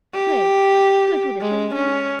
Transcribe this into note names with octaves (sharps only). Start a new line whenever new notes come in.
G4
G#3
C#4